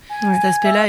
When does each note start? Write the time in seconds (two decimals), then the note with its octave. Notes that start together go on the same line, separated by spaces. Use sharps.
0.09 G#5
0.33 G#5
0.64 E5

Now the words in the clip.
Ouais. cet aspect-là.